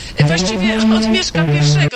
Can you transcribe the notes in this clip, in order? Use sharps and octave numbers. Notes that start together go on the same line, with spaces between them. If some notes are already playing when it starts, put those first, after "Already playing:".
D3
E3
F#3
A3
F#3
A3
E3
D3
D3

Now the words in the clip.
e, właściwie od Mieszka I.